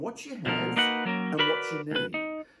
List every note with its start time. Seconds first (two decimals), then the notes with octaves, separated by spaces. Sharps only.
0.46 B2 D3 F3 A#4
0.76 A#3 D#4 F#4 B4 F#5
1.05 F#3 A#3 C#4 A#4
1.39 F#4 A#4 B4 D5 B5
1.91 D2 B4
2.14 D#4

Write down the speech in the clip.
what you have and what you need.